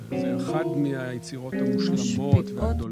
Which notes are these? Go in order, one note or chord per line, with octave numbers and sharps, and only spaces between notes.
B2 D3 F#3 C4 C#4 F#4
E3 E4 F4 A#4
G3 C4 G#4
D#2 F5